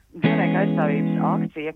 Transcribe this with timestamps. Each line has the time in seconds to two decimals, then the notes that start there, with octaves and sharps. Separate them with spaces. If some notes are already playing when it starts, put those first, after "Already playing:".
0.24 E3 G#3 B3 C#4 G#4